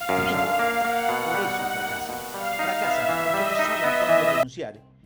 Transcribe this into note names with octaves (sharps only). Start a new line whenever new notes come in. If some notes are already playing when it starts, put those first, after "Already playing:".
Already playing: F5
F#2
D3
A#3
A#3 F#5
B2
G3
D#4
A#3
B2
G3 F5
D#4
B3 E5
E3
G3 D#5
D#4
B3
E3